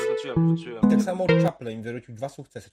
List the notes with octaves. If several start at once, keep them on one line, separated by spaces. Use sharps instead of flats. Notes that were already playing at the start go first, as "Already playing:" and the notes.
Already playing: A4 B4
E3
G#3 B3
E3 A#4 C5